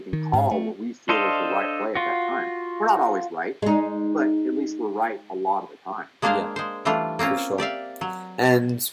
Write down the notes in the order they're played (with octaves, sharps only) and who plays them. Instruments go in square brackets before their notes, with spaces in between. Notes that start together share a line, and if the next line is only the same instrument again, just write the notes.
[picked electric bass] D#3
G#2
A3
[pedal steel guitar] D4 A4 C5 D#5 F5
F4 F#4
[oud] G#3 D#4
[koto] G#3 A#3 D4 G#4 C5 F5
G#3 C5
E3 G3 A3 D4 F4
A#3 C4 C#4 F4
G4 D5 E5 F5
F#3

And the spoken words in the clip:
can call what we feel is the right play at that time. We're not always right, but at least we're right a lot of the time. Yeah, for sure. And